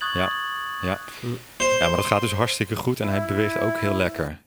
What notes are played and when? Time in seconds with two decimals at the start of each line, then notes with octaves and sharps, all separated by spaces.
0.01 C#6 D#6 F#6 G#6 A6 F#7
1.60 C5
3.01 E4